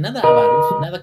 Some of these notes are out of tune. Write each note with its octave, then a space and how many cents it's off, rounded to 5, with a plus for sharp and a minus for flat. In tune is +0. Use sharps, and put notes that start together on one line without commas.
A#4 +45 D#5 -5